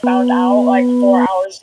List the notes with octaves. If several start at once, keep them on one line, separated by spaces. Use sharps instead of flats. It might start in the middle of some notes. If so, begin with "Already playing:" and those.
B3